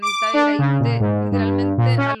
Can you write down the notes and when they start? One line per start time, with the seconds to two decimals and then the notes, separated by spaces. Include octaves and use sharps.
0.02 D6
0.34 D4
0.59 C#3
0.80 A#2
1.00 G#2
1.32 G2
1.78 A#2
1.98 C#4